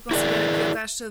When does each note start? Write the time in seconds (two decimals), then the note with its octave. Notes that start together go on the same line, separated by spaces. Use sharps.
0.11 E4 G#4 A#4 D5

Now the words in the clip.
considera que a taxa